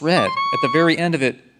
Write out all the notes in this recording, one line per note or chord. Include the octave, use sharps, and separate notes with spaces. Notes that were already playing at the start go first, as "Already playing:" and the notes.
D6
C6
C#6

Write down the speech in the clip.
read. At the very end of it,